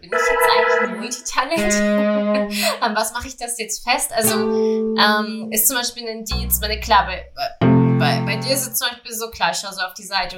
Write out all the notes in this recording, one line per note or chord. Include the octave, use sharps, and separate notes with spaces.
A#4 B4 E5 G#5 A5 B5
G#3
A3 G4
B1
C3 F3 A3 C4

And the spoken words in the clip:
bin ich jetzt eigentlich ein mhm. Multitalent? An was mache ich das jetzt fest? Also ähm, ist zum Beispiel ein Indiz, meine klar, bei, bei, bei dir ist es zum Beispiel so klar, ich schaue so auf die Seite,